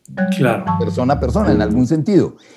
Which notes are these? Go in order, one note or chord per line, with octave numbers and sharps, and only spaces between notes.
F#3 G3 C#5 F#6 G#6
G2 D#3 F3 A5 C#6 E6
D2
A2 F3 A3 D#4 E4 G#4